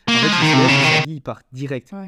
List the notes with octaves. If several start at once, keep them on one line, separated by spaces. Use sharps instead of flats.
A#3
G#3
F3
D#3
C3
C#3
D#3